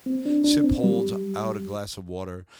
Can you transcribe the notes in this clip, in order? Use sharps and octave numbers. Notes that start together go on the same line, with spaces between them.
C4
D4
D4
C4
G3